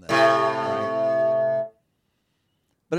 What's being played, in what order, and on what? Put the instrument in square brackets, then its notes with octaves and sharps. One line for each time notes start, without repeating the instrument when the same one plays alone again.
[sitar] A2 C3